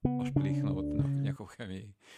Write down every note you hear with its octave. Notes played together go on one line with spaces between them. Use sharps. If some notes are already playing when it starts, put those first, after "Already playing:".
C#3 B3
C#3 D4
D2
C#3